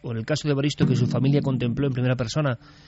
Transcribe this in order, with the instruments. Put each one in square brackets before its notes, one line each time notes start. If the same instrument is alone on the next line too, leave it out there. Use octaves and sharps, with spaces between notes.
[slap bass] D3 F#3 A#3